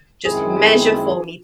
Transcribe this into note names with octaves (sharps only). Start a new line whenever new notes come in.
F#2 D#3 G#3 C4 E4 G#4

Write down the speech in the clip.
Just measure for me.